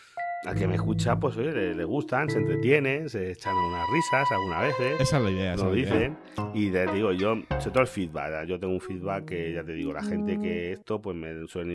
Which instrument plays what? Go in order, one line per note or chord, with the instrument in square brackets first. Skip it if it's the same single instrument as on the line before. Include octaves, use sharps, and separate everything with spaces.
[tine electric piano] F5 B6
G#1 G#2 E3
D#4 F4
A#2 D3 E4 A4 B6
[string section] B5
C5
[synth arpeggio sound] F#3 C4 D#4 G#4
G#2 C6 E7
D#4 B4 D#5
D6 A6 C7 C#7
C2 C#3 C5 F#5 E7
[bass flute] F#4
D#3
C#4
G#3